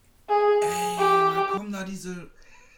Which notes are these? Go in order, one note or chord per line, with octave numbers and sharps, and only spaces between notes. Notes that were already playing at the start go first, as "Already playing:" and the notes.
G#4
G4